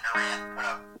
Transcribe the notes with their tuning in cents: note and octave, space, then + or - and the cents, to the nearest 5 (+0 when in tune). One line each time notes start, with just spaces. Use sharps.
G#3 -20 D#4 +0